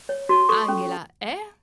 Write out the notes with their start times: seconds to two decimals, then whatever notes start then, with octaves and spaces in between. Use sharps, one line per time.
0.09 C#5
0.29 F#4
0.49 A4 C#6
0.68 C#4